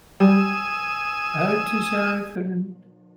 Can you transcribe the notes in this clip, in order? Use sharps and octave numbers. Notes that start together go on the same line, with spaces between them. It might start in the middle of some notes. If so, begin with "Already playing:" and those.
G3 G#5 D#6 E6